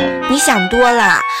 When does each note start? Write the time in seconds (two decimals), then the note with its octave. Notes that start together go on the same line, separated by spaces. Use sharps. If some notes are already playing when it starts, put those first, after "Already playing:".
0.22 D#4
0.38 G5
0.55 F#5
0.73 G5
0.87 A#5
0.99 A5
1.18 C#6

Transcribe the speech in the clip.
你想多了。